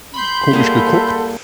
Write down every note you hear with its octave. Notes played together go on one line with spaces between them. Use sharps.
B5 C6 G6
G3 A#3 E4 G#4 A4 F#5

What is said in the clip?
komisch geguckt